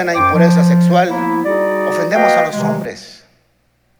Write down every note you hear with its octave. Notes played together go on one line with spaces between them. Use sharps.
F#2 C5 G5 D6
F3
F3 A#3 B3 E4
G3 D#4 F#4 G#4 D5
A#3 F#4 B4 D#5 F5 G5
C3 D#3 E3 G3 G#3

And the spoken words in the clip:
en la impureza sexual, ofendemos a los hombres.